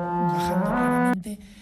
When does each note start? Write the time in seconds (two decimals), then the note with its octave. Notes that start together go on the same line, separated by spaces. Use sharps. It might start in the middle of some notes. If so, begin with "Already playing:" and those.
Already playing: F3
0.52 F#3
0.62 G#3
0.73 B3